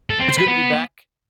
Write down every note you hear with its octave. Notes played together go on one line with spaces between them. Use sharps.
A4
C4
C5
B4
B3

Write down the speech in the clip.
It's good to be back.